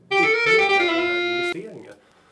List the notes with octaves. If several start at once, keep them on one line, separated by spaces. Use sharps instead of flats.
G4
A4
A#4
A4
G4
G4
F4
E4
F4